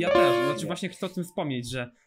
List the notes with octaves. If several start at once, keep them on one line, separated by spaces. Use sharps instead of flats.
F4 C#5 D5